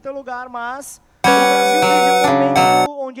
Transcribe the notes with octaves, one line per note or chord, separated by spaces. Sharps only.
G3 C#4 B4 C#5 F#5
F#3
C#3 D4
B2 F#3 F#5